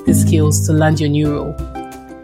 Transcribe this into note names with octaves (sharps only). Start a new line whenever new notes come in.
G2 D#3 G#3 C4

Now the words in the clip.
these skills to land your new role.